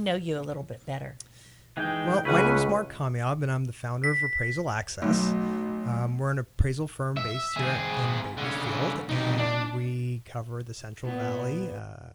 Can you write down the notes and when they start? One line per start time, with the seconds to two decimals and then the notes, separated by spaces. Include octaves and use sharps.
1.77 E3 G#3 D#4 G5
2.25 C#2 E4 B4 F#5 C#6 F6 D#7
4.04 B6
5.02 B1 F#3 A3
7.17 E5
7.56 C4 G#4
8.37 D3 C#4
9.09 C3 D#4
9.38 D4
11.03 A#2 B3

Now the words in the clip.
know you a little bit better. Well, my name is Mark Kamyab, and I'm the founder of Appraisal Access. Um, we're an appraisal firm based here in Bakersfield, and we cover the Central Valley uh,